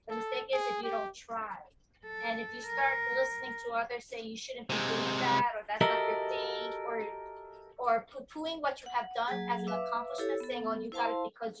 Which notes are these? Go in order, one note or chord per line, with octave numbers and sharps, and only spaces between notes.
A4
G#4
G4
A4
A#4
C3 G#3
F#4 G4 A4 A#4 D#5 E5
F#5
F#3 A#3 G#4
B4 E5 F5 D6 E6
E4 G4 A4 C#5 E6
B3 A4
E4 C5 F5 A5 C6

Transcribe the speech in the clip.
The mistake is if you don't try. And if you start listening to others saying you shouldn't be doing that, or that's not your thing, or or poo-pooing what you have done as an accomplishment, saying, "Oh, you got it because